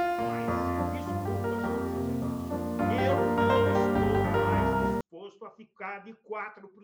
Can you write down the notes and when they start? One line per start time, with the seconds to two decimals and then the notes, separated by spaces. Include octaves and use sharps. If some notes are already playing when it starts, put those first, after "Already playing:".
Already playing: F4
0.18 A#2 A#3
0.48 F2
0.77 F3 D4
1.06 G2 F4
1.25 G4
1.35 G3 A#3
1.44 A#4
1.59 A#4
1.64 F2 G4
1.93 C3 A#3
2.22 F2
2.50 F3 A#3 D4
2.79 G2 F4
2.98 G4
3.09 F3 A#3 D4
3.18 A#4
3.37 G2 A#4
3.50 C5
3.56 A#4
3.66 G3 A#3 D4
3.75 G4
3.95 G1 G4
4.15 G4
4.24 G2 F3
4.34 A#4
4.52 C2 A#4
4.72 A#4
4.82 A#2 G3